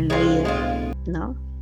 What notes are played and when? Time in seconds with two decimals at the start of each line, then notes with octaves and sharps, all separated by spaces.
0.10 G#3 C4 F4
0.19 D3
0.28 C3
0.37 B2
0.45 A2 G#3 C4 F4